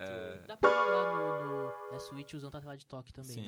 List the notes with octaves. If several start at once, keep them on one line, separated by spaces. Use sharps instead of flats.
G#4 B4 D5 C#6 F6